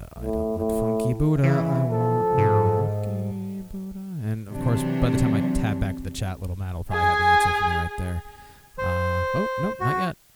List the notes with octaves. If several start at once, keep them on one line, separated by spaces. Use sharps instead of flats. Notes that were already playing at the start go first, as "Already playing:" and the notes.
A2
A2
C#3 E3 E4
F3 A4
G#2
C3 E3 F#3 D4
G#4 G#5
C5
F#4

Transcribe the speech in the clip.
I don't want Funky Buddha. I want uh, Lucky Buddha. And of course, by the time I tab back to the chat, little Matt will probably have the answer for me right there. Uh, oh, nope, not yet.